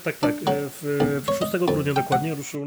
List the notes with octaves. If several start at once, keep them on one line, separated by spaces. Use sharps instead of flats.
D4
F#3
B1
C#5
D#5
F2
G5
F#5